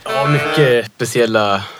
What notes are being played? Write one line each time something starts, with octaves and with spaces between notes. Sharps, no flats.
A3
D3
D#3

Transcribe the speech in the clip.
Ja, mycket speciella